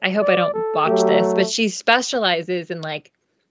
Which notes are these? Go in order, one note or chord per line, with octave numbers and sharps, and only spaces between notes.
D5
A4
F#3 A3 G4